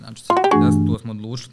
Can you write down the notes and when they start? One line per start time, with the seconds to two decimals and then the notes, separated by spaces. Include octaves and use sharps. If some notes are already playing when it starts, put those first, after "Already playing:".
0.30 F4
0.37 F#4
0.44 G4
0.51 G2 E3 A3 D4 F#4 G#4